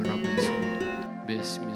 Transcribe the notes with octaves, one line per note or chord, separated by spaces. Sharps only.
F#3
F#3
B4
F#3 A#4
F#3
F#4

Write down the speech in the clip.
الرب يسوع باسم